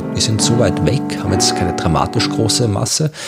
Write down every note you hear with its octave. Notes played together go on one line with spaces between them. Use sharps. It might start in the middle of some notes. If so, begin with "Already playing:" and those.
Already playing: C2 C3 D#3 A3
G2 D3 A3
A#2 G3 D4 F#4
D3 G3 D4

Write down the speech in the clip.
die sind so weit weg, haben jetzt keine dramatisch große Masse.